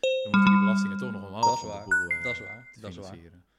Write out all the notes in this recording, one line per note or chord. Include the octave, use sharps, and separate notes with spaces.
C5
G3
G3
A#5
F#6
C7